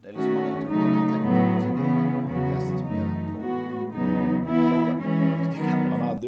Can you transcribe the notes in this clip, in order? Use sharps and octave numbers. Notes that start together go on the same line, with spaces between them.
D#3 A3 C#4 F#4
C#3 F#3 A3 D#4
A2 F#3 B3
C#3 E3 B3
E2 C#3 F#3 B3 F#4
F#2 E3 A3 D#4
A2 G#3 B3 F#4
E2 C#3 F#3 B3 D#4
E3 B3 E4
E3 G#3 C#4
D#3 F#3 B3